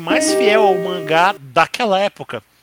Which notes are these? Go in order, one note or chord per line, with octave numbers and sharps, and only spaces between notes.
D#4
G4
G4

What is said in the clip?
mais fiel ao mangá daquela época.